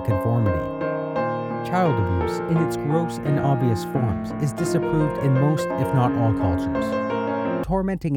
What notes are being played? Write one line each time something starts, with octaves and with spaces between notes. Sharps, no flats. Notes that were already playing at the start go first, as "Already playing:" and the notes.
Already playing: F#2 C5
F#2 C5
D#3 C5
D#3 C5
A#2 C5
A#2
F3 A#4
F3 A4
A#2 F4
A#2
F3 D#4
F3
A2
A2
F4
F3 D#4
A#4
F3 C5
C#5
F3 C5
C5
F#2
A#4
C#3
F#2
A2 C5
C5
A2 A#4
C#4
F3 C4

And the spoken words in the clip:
conformity. Child abuse, in its gross and obvious forms, is disapproved in most, if not all, cultures. Tormenting